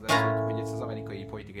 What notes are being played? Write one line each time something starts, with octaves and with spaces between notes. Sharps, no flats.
A2 C#4 E4 F4 A#4 A#5